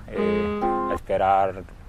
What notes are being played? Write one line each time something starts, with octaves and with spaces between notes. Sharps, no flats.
G#3
C4 F4